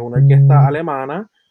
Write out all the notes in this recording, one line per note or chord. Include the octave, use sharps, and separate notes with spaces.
C#3